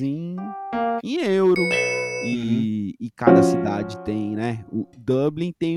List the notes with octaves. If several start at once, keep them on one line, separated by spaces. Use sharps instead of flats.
G4
A#3 F5 A#5
B4 C#7
B1 A4 E5 E7
F3 C#4 F#4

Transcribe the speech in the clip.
em, em euro, e, uhum. e, cada cidade tem, né? O Dublin tem